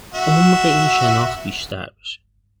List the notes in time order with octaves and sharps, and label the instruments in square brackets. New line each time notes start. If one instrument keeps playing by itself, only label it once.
[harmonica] F#4 E5